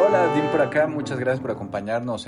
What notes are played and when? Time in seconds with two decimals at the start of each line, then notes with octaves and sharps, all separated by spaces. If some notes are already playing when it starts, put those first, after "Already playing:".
Already playing: G3 D4 A4
0.10 B2
0.51 G2
0.71 D3
0.81 C3
0.91 B2
1.02 A2
1.13 G2
1.33 F2